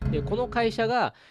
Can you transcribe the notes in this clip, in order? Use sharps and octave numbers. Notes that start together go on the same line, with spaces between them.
C#3 A3